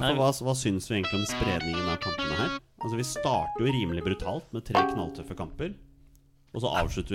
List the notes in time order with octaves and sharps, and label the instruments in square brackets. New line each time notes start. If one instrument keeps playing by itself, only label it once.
[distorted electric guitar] E5
B2
F#5
D4
D5
C#4
[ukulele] A#5
D#4
D5
G#5
G#4
A#5
C5
G#4
B4
[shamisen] C#3 F#4 G4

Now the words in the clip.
for hva, hva syns vi egentlig om spredningen av kampene her? Altså Vi starter jo rimelig brutalt med tre knalltøffe kamper. Og så avslutter